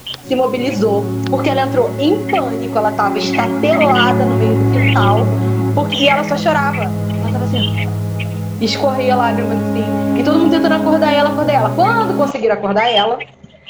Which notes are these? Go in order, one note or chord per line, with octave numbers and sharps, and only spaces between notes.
A2 F#3 C#4
A2 F#3 C#4
G#2 E3 G#3
G#2 G#3 C#4
B2 G#3 C#4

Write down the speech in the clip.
se mobilizou, porque ela entrou em pânico, ela tava estatelada no meio do quintal, porque, e ela só chorava. Ela tava assim, escorria lágrimas assim, e todo mundo tentando acordar ela, acordar ela. Quando conseguiram acordar ela,